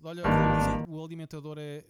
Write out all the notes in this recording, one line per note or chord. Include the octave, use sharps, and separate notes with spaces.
G#1 G2 D#3 A#3 D4